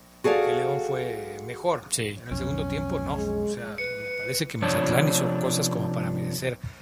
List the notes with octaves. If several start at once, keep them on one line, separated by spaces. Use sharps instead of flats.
F#4 G#4 A4 D5 F5
B1 F2 C#4
G#3
B4 C#7
C3 F3 D4 C#5 A5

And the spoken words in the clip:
que León fue mejor. Sí. En el segundo tiempo no. O sea, me parece que Mazatlán hizo cosas como para merecer